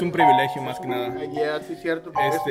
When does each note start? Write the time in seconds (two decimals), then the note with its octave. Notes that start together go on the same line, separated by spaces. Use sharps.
0.19 D#5 F5 F#5 A5 A#5
0.88 C#4 F#4
1.37 F5
2.15 D5 G5 G#5 C6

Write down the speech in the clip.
un privilegio más que nada. ah, ya, sí, cierto, porque Este-